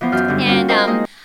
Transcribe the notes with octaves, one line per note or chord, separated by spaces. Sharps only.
E3 F3 B3 C5
F#2 F6 G6
G2 D3
G3 C4 C#4 F4 F#4
A#4 C5 D#5 F5 G5
G#3 A#3 D#4 G#4 D#5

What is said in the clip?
And um,